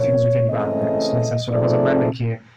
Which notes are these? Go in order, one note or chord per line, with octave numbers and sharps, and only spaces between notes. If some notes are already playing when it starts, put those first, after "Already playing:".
Already playing: F#2 D3 F3 A#3 C#5
C#3 E3 A3 C4 D#5
G#2 F3 A3 D5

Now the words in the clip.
filosofia di Vanderlust nel senso la cosa bella è che